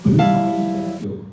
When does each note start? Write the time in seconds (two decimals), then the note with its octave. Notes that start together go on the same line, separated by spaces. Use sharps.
0.18 G3 E4 F5 A5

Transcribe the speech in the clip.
principalmente no Pentateuco,